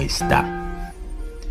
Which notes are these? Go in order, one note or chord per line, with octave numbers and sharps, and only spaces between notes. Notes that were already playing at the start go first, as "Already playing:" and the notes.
F3 G5